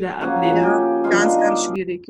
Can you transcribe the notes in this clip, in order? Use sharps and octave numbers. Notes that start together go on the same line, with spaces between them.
C#3 F3 A#3 C#4 F#4 F#5
A5
G#5
G4 G5
D#3 G#3 B3 D4 F4 F5
D#4 D#5
D4 D5